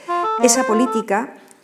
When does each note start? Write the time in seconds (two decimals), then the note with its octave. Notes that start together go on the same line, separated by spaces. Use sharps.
0.08 F4
0.23 A4
0.39 A#3
0.55 C5
0.70 F4
0.85 A4